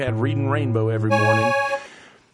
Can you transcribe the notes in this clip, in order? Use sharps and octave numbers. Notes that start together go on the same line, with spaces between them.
A2
C#5 G#5